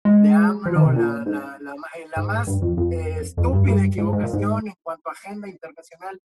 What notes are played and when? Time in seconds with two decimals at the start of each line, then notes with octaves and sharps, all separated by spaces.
0.05 G#3
0.66 F3
0.76 D#3
0.85 C3
0.96 A#2
1.26 G#2
2.17 G#2
2.47 G2
2.62 F2
2.77 F2
3.37 F2
3.53 G2
3.68 G2
3.98 G#2
4.13 G#2
4.23 A#2
4.33 G#2